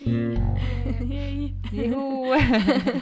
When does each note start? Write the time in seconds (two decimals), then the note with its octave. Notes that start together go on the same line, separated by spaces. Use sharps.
0.06 A#2
0.36 F#1